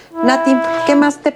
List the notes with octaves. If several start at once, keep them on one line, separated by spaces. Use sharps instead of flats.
E4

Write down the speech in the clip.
Nati, ¿qué más